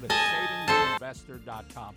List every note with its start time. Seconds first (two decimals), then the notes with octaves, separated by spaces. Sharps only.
0.10 D#5 G#5 A5
0.68 A4 C5 A5